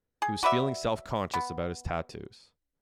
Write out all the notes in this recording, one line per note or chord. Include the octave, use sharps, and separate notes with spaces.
G#4
F#4 B4 D5 E5
B3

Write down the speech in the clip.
He was feeling self conscious about his tattoos.